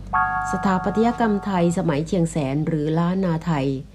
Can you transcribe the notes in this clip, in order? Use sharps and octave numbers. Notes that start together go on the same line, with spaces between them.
F#5 A5 C#6 D#6 F6 G#6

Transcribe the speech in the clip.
สถาปัตยกรรมไทยสมัยเชียงแสนหรือล้านนาไทย